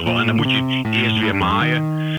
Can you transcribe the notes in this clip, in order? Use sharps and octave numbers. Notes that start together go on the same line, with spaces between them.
A#2
D3
C3
A2
A2
G2
F2
G2
D#3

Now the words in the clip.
geval. En dan moet je eerst weer maaien.